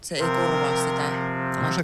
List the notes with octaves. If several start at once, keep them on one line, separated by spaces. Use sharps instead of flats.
C3 F3 C4 A#4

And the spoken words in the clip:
se ei korvaa sitä Onko se